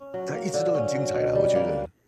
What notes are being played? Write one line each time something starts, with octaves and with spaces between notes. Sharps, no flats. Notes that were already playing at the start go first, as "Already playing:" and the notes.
Already playing: C#4
F#3
A#3
D3
C#4
F#3
B2
G3
A#3